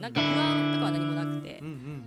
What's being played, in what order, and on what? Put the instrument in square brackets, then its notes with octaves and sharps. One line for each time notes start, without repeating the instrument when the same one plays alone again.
[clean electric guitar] D3 E4